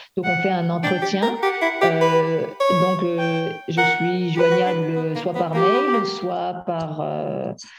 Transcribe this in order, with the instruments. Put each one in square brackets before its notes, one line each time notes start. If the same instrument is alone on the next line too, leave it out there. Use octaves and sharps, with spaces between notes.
[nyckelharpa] F#5
[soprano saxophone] D4 [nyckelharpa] G5
[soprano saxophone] G4
A#4
[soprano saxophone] G4 [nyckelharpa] F#5
[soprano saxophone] E4
G4
B4
C#5
[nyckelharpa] G5
[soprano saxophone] A#4 [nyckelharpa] F#5
[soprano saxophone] G4 [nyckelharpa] B4
[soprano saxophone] F#4
D4
B3
A#3
B3
[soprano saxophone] A#3 [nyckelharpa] G4
[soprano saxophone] B3
A#3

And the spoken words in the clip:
Donc, on fait un entretien euh, donc, euh, je suis joignable soit par mail, soit par, euh,